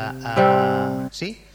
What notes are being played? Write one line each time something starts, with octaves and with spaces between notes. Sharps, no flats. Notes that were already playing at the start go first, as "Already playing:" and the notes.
Already playing: C3
C3 G3 C4